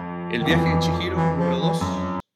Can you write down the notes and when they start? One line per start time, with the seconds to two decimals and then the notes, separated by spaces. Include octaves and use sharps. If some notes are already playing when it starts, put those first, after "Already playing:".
Already playing: F2
0.40 D#3
0.46 E2
0.49 F2 E3
1.15 E3
1.38 F3
1.59 E3
1.81 F#2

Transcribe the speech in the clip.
El viaje de Chihiro, número 2.